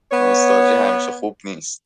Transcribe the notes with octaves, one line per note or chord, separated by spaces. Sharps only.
B3 C#5